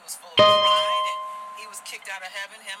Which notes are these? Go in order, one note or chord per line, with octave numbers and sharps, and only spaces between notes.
D#5 C6